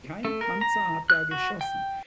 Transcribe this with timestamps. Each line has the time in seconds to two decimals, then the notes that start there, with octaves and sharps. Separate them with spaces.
0.25 A3
0.41 A#4
0.61 A#5
1.10 F#6
1.31 F#4
1.61 G5